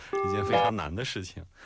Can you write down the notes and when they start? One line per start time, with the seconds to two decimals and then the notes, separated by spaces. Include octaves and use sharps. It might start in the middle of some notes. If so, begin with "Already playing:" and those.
0.13 G4
0.53 B4 D5 F5 G#5